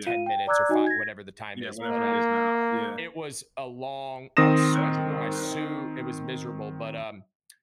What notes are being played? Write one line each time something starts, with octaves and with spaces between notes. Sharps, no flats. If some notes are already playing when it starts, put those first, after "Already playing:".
F4 F5 D#7
G5
D5 A#5 D6 E6 F#6 G#6
D#4 F#4 D#5 G#5
G#6 A#6
A#3
D#3 C4 C6 D#6 A#6 E7